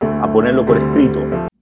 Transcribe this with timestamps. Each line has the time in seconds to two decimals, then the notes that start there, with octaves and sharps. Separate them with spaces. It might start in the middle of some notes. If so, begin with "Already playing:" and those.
0.01 D2 D3 A3
0.67 D2 D3 G3 C4
1.32 F3 A3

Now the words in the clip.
a ponerlo por escrito.